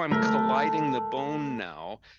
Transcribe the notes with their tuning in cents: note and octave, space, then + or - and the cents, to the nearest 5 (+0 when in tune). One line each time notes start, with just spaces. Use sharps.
A3 +0 A#4 +20